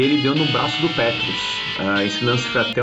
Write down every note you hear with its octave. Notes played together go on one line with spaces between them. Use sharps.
G#4
D#4 F#5
A4 B4
D#4
A#3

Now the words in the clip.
ele deu no braço do Petros. Uh, esse lance foi até